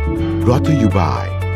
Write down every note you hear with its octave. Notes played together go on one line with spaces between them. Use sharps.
E3
C#4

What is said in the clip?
brought to you by